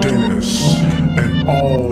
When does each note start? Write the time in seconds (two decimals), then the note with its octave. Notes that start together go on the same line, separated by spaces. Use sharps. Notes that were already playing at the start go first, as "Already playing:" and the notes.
Already playing: G3 A#3
0.60 D3
0.67 E3
1.43 D3